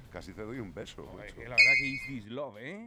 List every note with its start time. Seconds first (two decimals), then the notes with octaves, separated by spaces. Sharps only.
1.58 C7 C#7 D#7